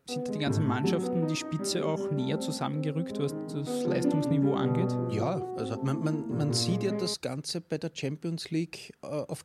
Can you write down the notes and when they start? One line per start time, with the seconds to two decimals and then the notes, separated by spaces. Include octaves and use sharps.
0.08 B3
0.28 G#3
0.47 A2
0.66 A3
0.84 F#3
1.02 B3
1.22 D#4
1.41 D#4
1.59 G3
1.78 G3
1.97 G3
2.16 A3
2.35 C4
2.54 C4
2.72 C4
2.91 C4
3.09 G#3
3.29 D#3
3.47 D#3
3.67 B3
3.85 F3
4.04 D4
4.24 C#3
4.42 G3
4.61 B2
4.79 B2
4.99 F3
5.17 F#4
5.37 F#4
5.55 C4
5.73 A3
5.92 E4
6.12 A#3
6.31 A#2
6.49 A#2
6.67 G#3
6.87 G#3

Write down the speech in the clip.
Sind da die ganzen Mannschaften die Spitze auch näher zusammengerückt, was das Leistungsniveau angeht? Ja, also man, man, man sieht ja das Ganze bei der Champions League äh, auf